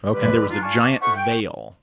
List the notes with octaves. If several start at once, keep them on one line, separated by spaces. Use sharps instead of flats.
D3 E3 G3 G#3 G4 B4
D4 D#4 F4
D5 F5 G#5 A5 C#6 D6
E4 A4 C5 E5 F#5 C#6
G5